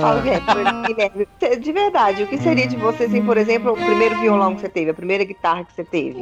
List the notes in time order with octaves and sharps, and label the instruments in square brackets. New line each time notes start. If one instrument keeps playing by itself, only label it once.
[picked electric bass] B1 F2 [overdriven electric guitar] C#4
[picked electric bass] C3 [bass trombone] A#3 [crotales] D6 E6 D#7
[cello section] G4
B2
D#4
G#3
F4
G#3